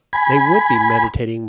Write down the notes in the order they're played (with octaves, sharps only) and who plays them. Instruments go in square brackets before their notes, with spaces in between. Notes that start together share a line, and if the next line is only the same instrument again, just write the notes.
[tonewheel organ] G#5 B5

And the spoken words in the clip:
they would be meditating